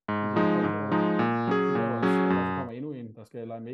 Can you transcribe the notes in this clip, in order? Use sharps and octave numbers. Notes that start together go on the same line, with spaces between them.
G#2
F3 G#3 D#4
G#2
F3 G#3 D#4
A#2
F#3 C#4 G#4
A#2
F#3 C#4 G#4
F#2